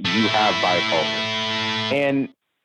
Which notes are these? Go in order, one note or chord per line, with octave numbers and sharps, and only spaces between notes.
A3 E4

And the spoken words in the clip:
you have bipolar. And